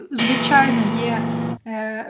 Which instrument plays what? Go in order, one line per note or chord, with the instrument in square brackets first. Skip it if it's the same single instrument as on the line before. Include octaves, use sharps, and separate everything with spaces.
[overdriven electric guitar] A#2 E3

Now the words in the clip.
звичайно, є е,